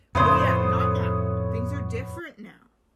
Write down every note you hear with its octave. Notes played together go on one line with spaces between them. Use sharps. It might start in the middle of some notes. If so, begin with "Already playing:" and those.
F2 A2 C#3 A3 B3 C5 C#5 D#6